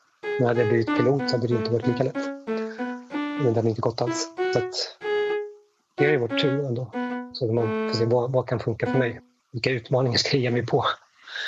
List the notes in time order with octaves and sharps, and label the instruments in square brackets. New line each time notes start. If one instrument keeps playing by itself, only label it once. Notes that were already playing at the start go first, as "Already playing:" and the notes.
[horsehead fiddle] G#4
G#4
D4
B3
A3
B3
C#4
A3
B3
D4
E4
F#4
G#4
F#4
C#4
B3
A3
B3